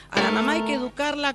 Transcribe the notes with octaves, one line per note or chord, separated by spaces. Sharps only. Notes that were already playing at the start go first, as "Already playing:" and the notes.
A3 A#4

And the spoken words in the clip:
A la mamá hay que educarla